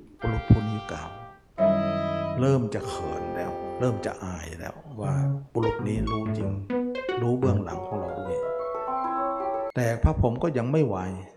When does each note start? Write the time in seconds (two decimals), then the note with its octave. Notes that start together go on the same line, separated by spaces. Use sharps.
0.22 G4 F5 G6
1.58 F#2 D#3 F#3 G3 E4 C#5 D#5 E5
2.77 F2 G4
5.03 C#3
5.63 A#4
5.79 B2
5.96 A1
6.07 C#6
6.26 A2
6.40 G2
6.70 B3
6.95 C5
7.09 F#4
7.43 G2
7.71 F#3
7.91 G#4
8.08 F5
8.25 B4
8.43 E5
8.59 C#6
8.74 A4
8.87 C4
9.04 E4
9.17 C#5
9.40 G4
9.54 A4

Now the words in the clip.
บุรุษผู้นี้กล่าวเริ่มจะเขินแล้ว เริ่มจะอายแล้วว่าบุรุษนี้รู้จริงรู้เบื้องหลังของเราด้วยแต่พระผมก็ยังไม่ไหว